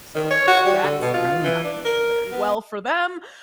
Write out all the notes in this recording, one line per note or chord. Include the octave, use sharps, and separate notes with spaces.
D#3
C#5
F#4
G3
D3
B2
F4
E3
D4
A#4
B3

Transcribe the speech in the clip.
So that's probably Mm. not going to go very well for them.